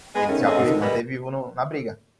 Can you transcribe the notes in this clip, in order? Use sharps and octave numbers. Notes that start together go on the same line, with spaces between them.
G#3 B3 D#5
D#3 A3 C#4
D3 A3 C4 C#4 G#4 D#5
F2 B2 D3 D#3
D2 A#2 G3 B3 D4 D#5